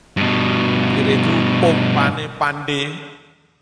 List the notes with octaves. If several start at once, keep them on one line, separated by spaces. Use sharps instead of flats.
G2 B2